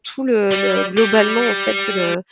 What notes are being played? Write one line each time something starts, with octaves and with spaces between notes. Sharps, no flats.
G3
G3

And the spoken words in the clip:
tout le, globalement en fait